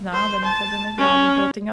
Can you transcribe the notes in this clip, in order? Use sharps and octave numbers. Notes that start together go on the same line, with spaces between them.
C5
A5
C#4